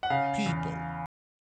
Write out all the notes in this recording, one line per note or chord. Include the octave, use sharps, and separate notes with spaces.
F#5
C#3 F5
E2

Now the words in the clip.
people,